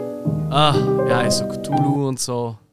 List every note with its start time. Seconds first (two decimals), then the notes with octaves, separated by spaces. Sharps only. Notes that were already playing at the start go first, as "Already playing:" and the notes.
Already playing: B2 B3 D4 G#4
0.25 D#2 D#3 G#3
0.74 C3 D#3 G3 C4 G4
0.87 G4
0.98 C5
1.10 C5
1.22 C2 B2 G3 B3 D#5
1.72 C3 D#3 G5